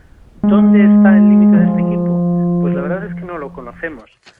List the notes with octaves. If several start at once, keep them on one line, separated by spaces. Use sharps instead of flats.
G#3
F3